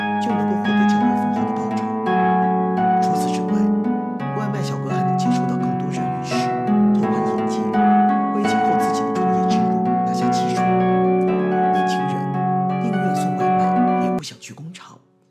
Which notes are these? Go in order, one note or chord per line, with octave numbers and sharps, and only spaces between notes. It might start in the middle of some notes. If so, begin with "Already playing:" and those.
Already playing: G#2 G#5
G#2
G#3 G#5
B3
A2
A2
F#3 G#5
C#4
A2 F#5
D4
G#3
B3
C#3
C#3
F#3 E5
B3
E2
E2
B2 E5
G#3
A2
A2
G#3 F#5
C#4
A2 F#5
C#4
F#3
A3
B2
B2
F#3 D5
C#5
C#4
D5
D2 E5
G#5
F#5
C#4
G#5
C#3
F#3
C#3 D5
F#5
D4
E5
F#3 D5
B4
B3
D5